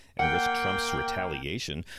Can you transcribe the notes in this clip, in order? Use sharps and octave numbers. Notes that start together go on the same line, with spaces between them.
A#3 F#5 G5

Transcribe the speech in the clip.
and risk Trump's retaliation.